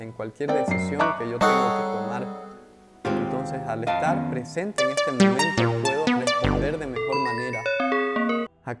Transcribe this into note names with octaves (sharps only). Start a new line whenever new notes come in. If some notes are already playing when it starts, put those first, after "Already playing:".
C4 A#4 D5 G5
F#2 C7
D#5 E5 A#5 C#6 D6 F#6
G3 C4 D#4 G#4 A4 C#5 F#5
D#2 D#3 G#3 C4 F4 G4
F2 D#5 F5 A5
D#3 B3 C#4
D5
D5
G3
A#5
A#2
A5
B3
D5
G1
A4
B5
A#6
A6
C#7
C#5
C4
G#4
A#3
A#4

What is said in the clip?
en cualquier decisión que yo tengo que tomar. Entonces al estar presente en este momento puedo responder de mejor manera a